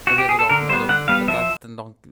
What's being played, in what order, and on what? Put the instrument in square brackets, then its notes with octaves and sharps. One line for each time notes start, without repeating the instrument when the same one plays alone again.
[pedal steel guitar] F#4
G4
G#4
A4
D3 A#4
G3 C5
B3
D3 F#5
G3 B3 F5
F3 E5